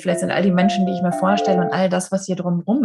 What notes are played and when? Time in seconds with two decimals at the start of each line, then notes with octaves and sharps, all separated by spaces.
0.10 F4 E5
0.36 C5
0.61 F4 F5
0.87 C5
1.11 D4 E5 G5
1.29 F5
1.38 A4 C5
1.46 E5 G5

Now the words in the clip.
Vielleicht sind all die Menschen, die ich mir vorstelle und all das, was hier drumherum